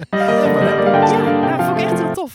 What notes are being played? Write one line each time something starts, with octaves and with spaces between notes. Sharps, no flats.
G3 D#5
F5
A#3 D#5
D5
D3 D#5
D#5
G3
D#5
A#3 D5
F5
D3 G5
A5
A#3
D3 F5
C3 G5
F3 F5
A3
F3